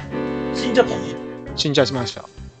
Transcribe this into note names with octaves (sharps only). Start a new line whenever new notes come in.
B3 D4 F#4 A4 C5